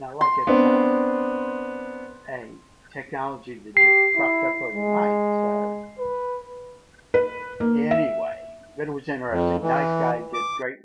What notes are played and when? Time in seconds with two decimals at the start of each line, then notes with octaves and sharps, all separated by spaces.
0.21 C6
0.47 B3 C4 D4
3.77 G4 C7
4.16 E4
4.75 G#3
5.99 B4
7.14 B4
7.60 A#3
7.91 E5
9.29 F2
9.62 E3
10.34 D6